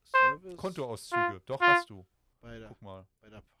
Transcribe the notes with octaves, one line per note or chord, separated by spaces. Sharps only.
C5
F4
F4